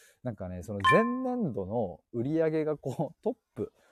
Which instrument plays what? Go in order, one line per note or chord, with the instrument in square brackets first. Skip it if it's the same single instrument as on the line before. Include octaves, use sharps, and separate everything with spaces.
[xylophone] C6 A6 D7